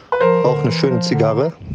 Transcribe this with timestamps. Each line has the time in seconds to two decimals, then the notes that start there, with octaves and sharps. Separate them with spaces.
0.12 B4
0.21 F3 A#4 C5
0.44 D3
0.67 E3
0.90 F3
1.12 D3
1.31 D3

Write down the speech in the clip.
rauche eine schöne Zigarre